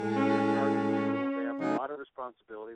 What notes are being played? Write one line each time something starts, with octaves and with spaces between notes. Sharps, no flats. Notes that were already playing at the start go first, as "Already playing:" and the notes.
Already playing: A2 G#3
C#4
C#3 F#3 A3 D#4